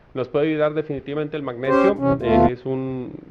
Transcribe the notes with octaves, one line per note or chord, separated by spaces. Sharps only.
C#4 G4 C5
E2 C3 C#4
D#2 B2 A3 F4